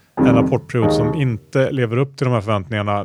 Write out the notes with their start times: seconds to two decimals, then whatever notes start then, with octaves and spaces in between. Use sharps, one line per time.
0.17 F2 C3 D#3 G3
0.82 D#2 D#3 G#3 D#4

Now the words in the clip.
en rapportperiod som inte lever upp till de här förväntningarna.